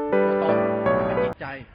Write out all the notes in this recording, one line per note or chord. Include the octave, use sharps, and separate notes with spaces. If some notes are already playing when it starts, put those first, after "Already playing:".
Already playing: D4 A4
G3 B4
A2 D5
B1 C#5
B4